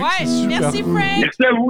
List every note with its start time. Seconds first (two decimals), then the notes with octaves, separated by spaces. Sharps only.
0.19 E2 E4
0.65 F2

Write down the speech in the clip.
Ouais, c'est super merci, cool. Frank. Merci à vous.